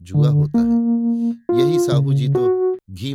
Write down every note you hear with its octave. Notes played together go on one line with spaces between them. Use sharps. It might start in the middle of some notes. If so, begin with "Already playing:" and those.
D3
A#3
F4
C#3
F#4